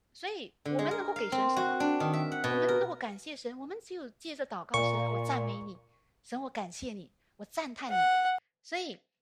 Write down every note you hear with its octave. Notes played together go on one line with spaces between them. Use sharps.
D3
G#3
A#4
F5
C4
F#4
D4
D#3
E5
F#5
B2
A#4
A#2 C#6
F#5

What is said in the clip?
所以我们能够给神什么？我们如果感谢神，我们只有借着祷告，神，我赞美你，神，我感谢你，我赞叹你。所以，